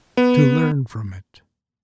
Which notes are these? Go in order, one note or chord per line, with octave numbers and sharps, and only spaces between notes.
B3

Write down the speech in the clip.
to learn from it,